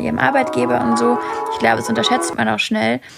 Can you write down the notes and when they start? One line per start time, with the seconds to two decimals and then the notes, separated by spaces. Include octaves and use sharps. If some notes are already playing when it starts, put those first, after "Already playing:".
Already playing: B3 D#4 G#4 C#5 F#5
0.19 C#4
0.33 D#4
0.46 F#4
0.60 E4
0.70 C#4
0.81 C#4
0.92 F#4
1.02 G#4
1.15 G#4
1.29 A4
1.85 B4
1.95 G#4
2.06 F#4
2.16 E4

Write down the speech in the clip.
ihrem Arbeitgeber und so. Ich glaube, das unterschätzt man auch schnell.